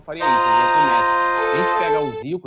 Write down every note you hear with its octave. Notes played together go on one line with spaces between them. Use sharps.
F4 C5 D#5 A#5
A4